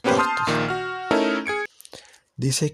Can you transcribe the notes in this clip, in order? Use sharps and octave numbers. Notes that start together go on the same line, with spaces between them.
A#3 B3 C#4 G4 B4 C5
A5 C6 D#6 F6 G6 C7
A#1 A#2 D#3
F#4 F6
A3 C#4 D#4 E4 A4 A#4
G#4 G#6 C#7 D7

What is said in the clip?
partes. Dice